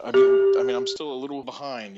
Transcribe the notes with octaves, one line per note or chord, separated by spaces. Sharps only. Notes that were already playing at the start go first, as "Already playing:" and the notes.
G4